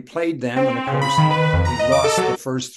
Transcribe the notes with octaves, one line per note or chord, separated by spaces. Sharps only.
C4
C#3
B5
D#3
B4
F2
A#5
D#5
D6
A4
F#3